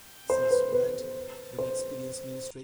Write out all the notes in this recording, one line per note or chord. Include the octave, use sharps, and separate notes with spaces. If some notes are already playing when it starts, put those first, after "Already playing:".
C5
B4
B4
C5